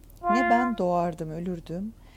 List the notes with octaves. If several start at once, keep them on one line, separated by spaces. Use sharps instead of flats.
F4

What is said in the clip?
Ne ben doğardım, ölürdüm,